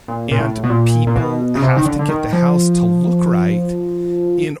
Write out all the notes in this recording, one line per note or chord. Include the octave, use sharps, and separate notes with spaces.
A#2
A#2
A2
B2
A#2
A#2
B2
C#3
C3
D#3
D3
D3
D#3
F3